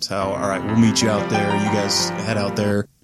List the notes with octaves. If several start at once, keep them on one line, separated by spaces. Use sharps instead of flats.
F2
C3
F2
F2
C3
G3
F3 D5
F3 G5
F3 A#5
G2 G5
F3
F3
G3
A#2
G3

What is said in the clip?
tell. All right, we'll meet you out there. You guys head out there.